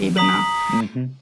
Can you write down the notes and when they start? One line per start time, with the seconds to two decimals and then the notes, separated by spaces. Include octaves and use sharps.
0.17 A#5 D#6 B6 F#7